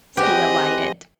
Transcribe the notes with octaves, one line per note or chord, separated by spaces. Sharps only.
C4 G4 G#4 B4 D#5 F#5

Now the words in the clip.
Spiega Wired.